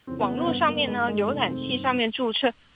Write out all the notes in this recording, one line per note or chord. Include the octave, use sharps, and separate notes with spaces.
F2 C#3 E3 C4
B3
C4
G2 D3 B3
A#3
G2 D#3 G#3
G#3
F2 C3 D#3 A3
C4
G2 D#3